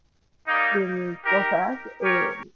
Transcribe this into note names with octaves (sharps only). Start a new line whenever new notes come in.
G3 A#3 D#4
D#4 G4 A#4
C#4 G4 A#4 C#5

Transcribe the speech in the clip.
de mis cosas eh,